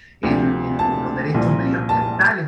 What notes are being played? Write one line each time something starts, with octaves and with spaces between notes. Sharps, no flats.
D2 C3 F3
A5
C2 A#2 F3
A5